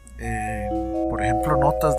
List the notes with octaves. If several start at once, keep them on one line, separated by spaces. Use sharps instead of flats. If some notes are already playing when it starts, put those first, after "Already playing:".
F#5
C5
E4
D#5
F#5
C5
D#5